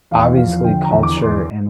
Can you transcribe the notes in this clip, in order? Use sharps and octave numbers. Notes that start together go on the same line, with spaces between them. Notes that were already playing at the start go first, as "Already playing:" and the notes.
E2 F5
F3 F5
D3 G5
A#5
E2
D6
E2
C6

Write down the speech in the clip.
obviously culture and